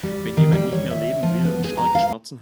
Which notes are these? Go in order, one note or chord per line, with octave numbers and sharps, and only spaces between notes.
G3
D#3
G3
C#5
E5
F3
B3
G#4
A#5
F5